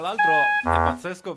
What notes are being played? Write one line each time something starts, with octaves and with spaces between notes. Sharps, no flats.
G#5
E2